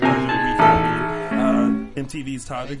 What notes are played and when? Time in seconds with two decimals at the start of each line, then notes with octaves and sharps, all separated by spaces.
0.02 C3 C4 A#4 G#5
0.29 D#4 G#4 A5
0.59 A1 A4
1.31 A3 C#4